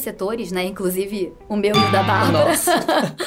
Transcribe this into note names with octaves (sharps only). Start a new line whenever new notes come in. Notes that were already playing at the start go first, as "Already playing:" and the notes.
E2 G#2 G5 D6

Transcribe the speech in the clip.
setores, né? Inclusive o meu e o da Bárbara. Nossa.